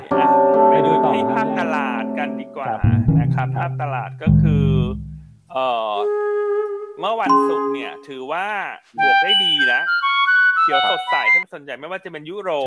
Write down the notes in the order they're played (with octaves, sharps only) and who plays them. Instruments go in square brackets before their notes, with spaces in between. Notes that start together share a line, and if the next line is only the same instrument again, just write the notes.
[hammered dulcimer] C3 F#3 C#4 D4
A3
[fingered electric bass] G#2 B2 A#3
D#3 E3 C#4
C3
C2 A2 D#3 G#3
[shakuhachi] G#4
[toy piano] C#4 C6 [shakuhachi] G#4
[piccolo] G5
F#7
G6
F6
C#6
F#6
E6
F#5
B5
C7